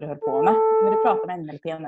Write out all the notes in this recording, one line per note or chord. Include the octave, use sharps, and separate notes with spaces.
A4